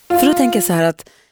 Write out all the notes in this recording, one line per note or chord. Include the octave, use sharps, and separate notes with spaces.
F4